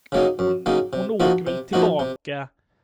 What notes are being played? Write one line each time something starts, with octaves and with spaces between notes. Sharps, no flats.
C#3 F#3 A#3 D#4
F#2
C#3 F#3 A#3 D#4
C3
F3 A#3 D#4 F#4
C3
F3 A#3 D#4 F#4
C3